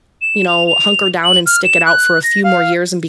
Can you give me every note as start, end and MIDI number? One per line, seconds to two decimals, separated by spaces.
0.22 0.46 100
0.48 0.66 101
0.67 1.09 101
1.24 1.39 102
1.46 1.61 89
1.64 1.85 100
1.85 2.19 90
2.23 2.40 94
2.44 2.72 77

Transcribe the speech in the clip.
you know, hunker down and stick it out for a few more years and be